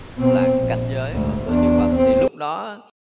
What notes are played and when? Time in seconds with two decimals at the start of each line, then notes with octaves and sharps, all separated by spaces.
0.17 B2 C4
0.54 A#1
1.10 D2 G#2
1.45 E2 D4
1.94 C4